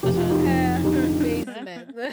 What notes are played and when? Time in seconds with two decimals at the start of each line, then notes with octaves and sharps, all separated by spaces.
0.03 F1 G4
0.17 F4
0.30 D#4 G4
0.44 F2
0.83 D3 D#4 G4